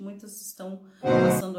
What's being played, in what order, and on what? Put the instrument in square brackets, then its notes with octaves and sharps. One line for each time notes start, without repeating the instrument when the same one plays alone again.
[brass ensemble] D2 G#2 [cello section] B2 F#3 C4 [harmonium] C5 F#5